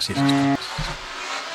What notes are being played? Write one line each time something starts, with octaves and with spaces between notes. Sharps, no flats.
C#3